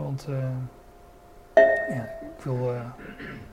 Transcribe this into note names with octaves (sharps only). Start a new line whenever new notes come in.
E5